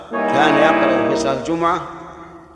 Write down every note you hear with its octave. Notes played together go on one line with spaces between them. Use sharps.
G3 A#3 D#4 E4 C#5 D#5 G#5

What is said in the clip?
كان يقرأ في صلاة الجمعة